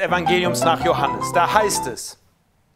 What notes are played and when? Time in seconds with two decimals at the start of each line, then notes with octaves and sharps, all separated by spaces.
0.08 E2
0.26 A3 G5
0.44 B2 D5
0.62 C4 E5
0.80 C2 F#5
0.94 F#5
0.98 E3
1.07 B5
1.16 C3
1.21 C6
1.33 B3 B5
1.48 B5
1.52 C2
1.61 B5
1.70 E3
1.75 A5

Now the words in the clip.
Evangeliums nach Johannes. Da heißt es,